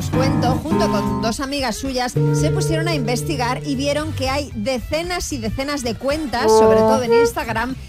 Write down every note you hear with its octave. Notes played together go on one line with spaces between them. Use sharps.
D#2 G#2 D#3 E3 D4
C3 G#3
D3 A#4
A3
A#4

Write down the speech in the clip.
os cuento, junto con dos amigas suyas, se pusieron a investigar y vieron que hay decenas y decenas de cuentas, sobre todo en Instagram,